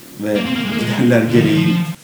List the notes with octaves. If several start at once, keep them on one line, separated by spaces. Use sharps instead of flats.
A#3
C4
A#3
G#3
A#3
G#3
D3
D#3
F3
D#3
F3